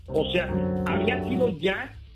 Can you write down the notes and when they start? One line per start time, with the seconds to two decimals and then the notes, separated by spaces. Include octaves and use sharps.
0.08 C2 C3 G3 C4
0.49 F#2 D3 F#3 C4
0.89 F#2 F#3 A3 D4 G4
1.30 A2 F#3